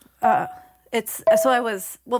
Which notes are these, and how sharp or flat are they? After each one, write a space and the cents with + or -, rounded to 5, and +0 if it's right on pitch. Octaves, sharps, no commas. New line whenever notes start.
F#5 -5
E5 -20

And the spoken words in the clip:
It's so I was well.